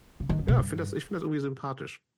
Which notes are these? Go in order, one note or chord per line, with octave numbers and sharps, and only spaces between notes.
C#3
D#3
F#2
B2
G2